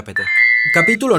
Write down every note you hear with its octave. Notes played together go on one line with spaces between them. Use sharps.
A6
C7
B6